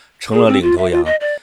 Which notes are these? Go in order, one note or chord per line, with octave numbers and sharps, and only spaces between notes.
G#4
C4
F4
E5
F4
D#5
D5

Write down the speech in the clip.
成了领头羊。